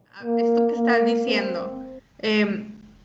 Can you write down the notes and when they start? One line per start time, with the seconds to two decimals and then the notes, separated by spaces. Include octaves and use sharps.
0.23 A#3
0.75 A#3
1.27 C4